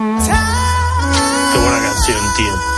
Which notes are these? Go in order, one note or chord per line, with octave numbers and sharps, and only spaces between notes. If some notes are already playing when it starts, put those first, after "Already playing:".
Already playing: A3
C#4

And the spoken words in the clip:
Qué buena canción, tío.